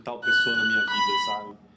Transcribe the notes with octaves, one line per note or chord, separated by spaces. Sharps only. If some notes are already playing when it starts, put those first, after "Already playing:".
F#6
F#6
B5